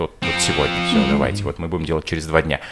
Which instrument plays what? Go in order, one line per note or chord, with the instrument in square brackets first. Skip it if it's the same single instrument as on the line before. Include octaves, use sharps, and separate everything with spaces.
[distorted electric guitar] F3 C4